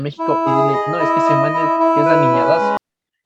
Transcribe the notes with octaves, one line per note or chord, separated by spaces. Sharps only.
E4
G#4
D#5
E4
D#5
E4
E4
B4
C#4
G#3